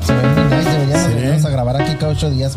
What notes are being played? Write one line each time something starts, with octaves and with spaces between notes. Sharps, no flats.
A3 C#4
A3 C#4
A3 C#4
C4 D#4
D#4 F#4
C#4 E4
D#4 F#4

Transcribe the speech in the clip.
Se ve muy nice. Deberíamos Sí. a grabar aquí cada ocho días.